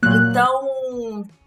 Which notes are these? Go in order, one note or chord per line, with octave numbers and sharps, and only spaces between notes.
A#2 F#3 A#3 F#6